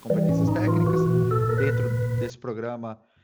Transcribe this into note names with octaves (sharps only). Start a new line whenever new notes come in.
E3 G3
A2 C#4
A2 D#4
E3 F4
E3 F#4
A#2 F#4
A#2
A4
A#2
A#4
B4
A#2
A#2
A#2